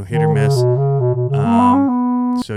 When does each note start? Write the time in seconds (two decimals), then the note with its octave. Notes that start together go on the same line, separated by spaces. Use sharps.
0.11 D#3
0.34 C#3
0.56 B2
0.78 C#3
1.00 B2
1.15 B2
1.29 C#3
1.45 A#3
1.59 B3
1.74 C#4
1.89 B3